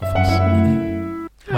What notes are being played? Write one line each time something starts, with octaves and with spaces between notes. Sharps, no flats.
F#2 E5
F#2 F#5
F#2 E4 E5
A3